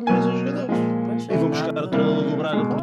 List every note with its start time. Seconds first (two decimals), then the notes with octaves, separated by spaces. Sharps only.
0.07 B2 F#3 A#3 G#5
0.69 A#2 F3 G#3
1.30 C3 E3 A3
1.92 C3 E3 G3 A#3
2.53 B2 G#3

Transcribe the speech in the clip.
milhões em jogadores. Pois, pois, e vão buscar nada... o treinador do Braga claro.